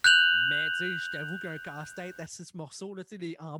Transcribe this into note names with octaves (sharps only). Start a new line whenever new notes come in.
F#6 G6 F7 F#7